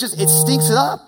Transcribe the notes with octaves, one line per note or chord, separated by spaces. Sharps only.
D#3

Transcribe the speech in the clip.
just, it stinks it up.